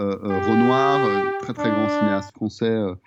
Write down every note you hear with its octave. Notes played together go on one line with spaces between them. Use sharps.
G4
D4